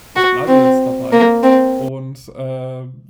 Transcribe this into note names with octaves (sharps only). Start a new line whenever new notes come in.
F#4
C4
A#3
C4